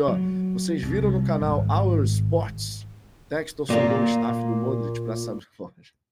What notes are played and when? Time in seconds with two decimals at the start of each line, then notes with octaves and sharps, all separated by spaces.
0.08 F#3
0.82 C2
1.42 G#1
3.70 A#2 A#3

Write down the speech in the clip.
ó. Vocês viram no canal Our Sports? Textor sondou o staff do Modric para saber.